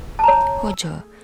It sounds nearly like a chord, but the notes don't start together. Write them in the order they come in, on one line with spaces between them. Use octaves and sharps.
A5 A#5 C#5